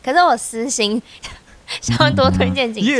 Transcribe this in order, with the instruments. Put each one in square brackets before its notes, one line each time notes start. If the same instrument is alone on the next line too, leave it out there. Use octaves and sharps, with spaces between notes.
[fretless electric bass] A#2
C3
G2
F#2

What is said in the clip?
可是我私心想要多推荐几间。